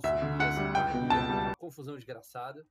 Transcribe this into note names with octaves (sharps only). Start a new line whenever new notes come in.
D2 E5
D3
D2 F#5
G3
C#2 G5
B2
C#2 A5
G3